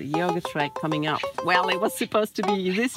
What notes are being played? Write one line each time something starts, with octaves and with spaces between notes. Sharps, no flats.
G#4
G#4
C5
A4
C5
C5
A4
C#5
C5
C5
A4
C5
F#4
G#4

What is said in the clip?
a yoga trek coming up. Well, it was supposed to be this